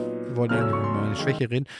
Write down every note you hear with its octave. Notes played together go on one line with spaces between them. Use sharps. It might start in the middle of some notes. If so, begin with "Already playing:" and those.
Already playing: A#2 F#3 B3 D#4
E2 C#3 F#3 A3 C#4 F6
E6
C#6
C6
D#3 G#3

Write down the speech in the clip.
wir wollten eigentlich über meine Schwäche reden.